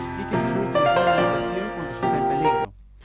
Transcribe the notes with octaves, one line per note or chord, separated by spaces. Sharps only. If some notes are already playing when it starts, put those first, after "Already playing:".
Already playing: F2 C3 F3
C3 F3 A#3
D5
F5
C5
F5
A#2 F3 A#3 D5
C3 F3 A#3 G4
A#4